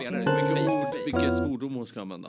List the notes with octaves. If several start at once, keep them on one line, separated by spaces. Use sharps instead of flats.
F#3 A#3
D3 C#4 A#4 C5 A5 F#6
C#5 G#5
B4
F2 B3 E4 F4 C#5 F6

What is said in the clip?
spelare. Och vilka face to ord, face. vilka svordom hon ska använda.